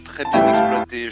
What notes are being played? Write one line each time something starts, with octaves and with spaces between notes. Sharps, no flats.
A5
A1 A2 E3 G3 B3 E5 G5
F5 A5